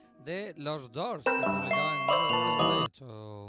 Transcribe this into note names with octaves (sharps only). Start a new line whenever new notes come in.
C4 A#4 B4 E7
G2 E5
E5 C#6 C7
C5 D5 E5 B5 F#7
A#2 B4 A5 F7
D#2 E3 G3 D6 D#6 F#7